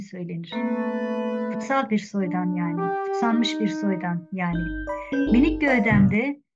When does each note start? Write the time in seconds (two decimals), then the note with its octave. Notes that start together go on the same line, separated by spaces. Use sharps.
0.52 A3 A#3 C4 B4
2.20 D4
2.77 G4
3.31 D#4
4.51 G1 D#4 G6
4.87 D5 B5
5.12 C#4 B4 G6
5.26 G1 D#4 G4 A4
5.67 B4 D#5 F5 A#5
5.90 A#1 G2 B2 D3